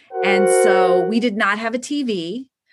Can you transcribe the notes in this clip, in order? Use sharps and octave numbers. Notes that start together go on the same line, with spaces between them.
F#4 A#4 C5 F#5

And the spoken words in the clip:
And so we did not have a TV.